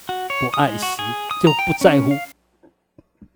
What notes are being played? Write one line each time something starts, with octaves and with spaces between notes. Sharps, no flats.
F#4
C#5
D#6
G#3
F#4
G#4
D#6
A#5
G5
C#4
F5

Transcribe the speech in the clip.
不爱惜，就不在乎。